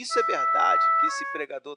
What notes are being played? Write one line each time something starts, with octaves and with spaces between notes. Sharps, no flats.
E5
E5
C#5